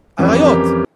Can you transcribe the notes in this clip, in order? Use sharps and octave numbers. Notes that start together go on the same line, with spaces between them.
F2 E3 G3 C#4
G4 A#4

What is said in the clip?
אריות,